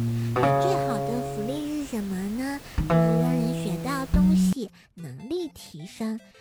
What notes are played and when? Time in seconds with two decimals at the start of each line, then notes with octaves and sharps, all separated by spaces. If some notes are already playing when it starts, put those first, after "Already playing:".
Already playing: A#2
0.36 B2
0.43 C#3
2.78 D#3
2.90 E3
4.14 F#3